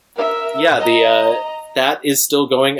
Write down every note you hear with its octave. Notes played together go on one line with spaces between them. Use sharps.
A#4 E5
D#5 A#5